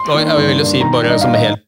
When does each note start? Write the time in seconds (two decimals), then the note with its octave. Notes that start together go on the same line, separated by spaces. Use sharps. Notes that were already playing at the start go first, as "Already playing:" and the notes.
Already playing: C6
0.14 D#3 A#3 D4
0.36 G2
0.59 D#3 A#3 D4
0.81 D#3 A#5
1.02 G3 D4
1.09 D#5
1.21 D#3 F5
1.33 D#5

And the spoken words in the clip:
og jeg vil jo si bare som helt